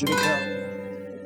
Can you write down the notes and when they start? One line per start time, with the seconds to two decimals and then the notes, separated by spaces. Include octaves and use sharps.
0.07 C6
0.12 B4
0.18 C5
0.23 A5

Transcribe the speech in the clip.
you to come.